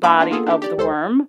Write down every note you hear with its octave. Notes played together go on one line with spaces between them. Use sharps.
A#3 D4 B5 D6
B3 D4 F4
A#3 B3 F4 G#4 A4
D4 D#4 G4
G4 D5
C#2 A4 C5 C6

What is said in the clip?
body of the worm,